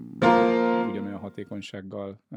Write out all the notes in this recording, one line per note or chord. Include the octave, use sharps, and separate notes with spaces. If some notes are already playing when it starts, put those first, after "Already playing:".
F3 A#3 F4 A#4